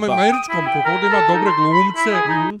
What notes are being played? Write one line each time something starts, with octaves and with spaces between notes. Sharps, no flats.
G5
D#6
E4
G5
A#4
A4
D#4
C6
B5
E4
G#4
D#4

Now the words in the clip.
da, da. američkom, koliko ovdje ima dobre glumce, mm -hmm.